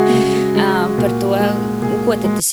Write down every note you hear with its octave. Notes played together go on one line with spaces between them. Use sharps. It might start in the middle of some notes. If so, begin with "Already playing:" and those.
Already playing: C#3 G#3 F#4 G#4 E5
C#3
G#3
A#2
G#3
A#2 G#4
G#3